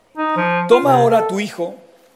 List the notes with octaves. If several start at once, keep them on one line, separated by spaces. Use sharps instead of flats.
D#4
F3
F4
C3
A4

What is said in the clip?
toma ahora a tu hijo,